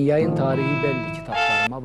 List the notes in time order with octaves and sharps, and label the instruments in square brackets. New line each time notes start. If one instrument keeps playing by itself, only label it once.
[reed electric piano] A2 D#3 F3
[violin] E4
[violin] A4 F5 [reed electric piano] G#5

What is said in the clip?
yayın tarihi belli kitaplarıma